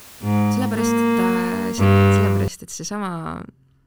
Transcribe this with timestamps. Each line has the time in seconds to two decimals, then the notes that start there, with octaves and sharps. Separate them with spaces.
0.22 G#2
0.75 A#3
1.79 G2